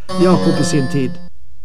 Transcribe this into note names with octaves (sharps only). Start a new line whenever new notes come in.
F#3
F#3
F#2
E3
F3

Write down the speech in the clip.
Jakob i sin tid.